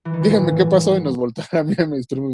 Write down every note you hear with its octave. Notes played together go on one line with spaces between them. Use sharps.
E3
D#3
E3
A#2
G#2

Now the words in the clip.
díganme qué pasó. Y nos voltaron a mí a mis primos.